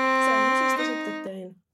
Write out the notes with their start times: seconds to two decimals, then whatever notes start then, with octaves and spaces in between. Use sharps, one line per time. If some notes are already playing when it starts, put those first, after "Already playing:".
Already playing: C4
0.78 D#4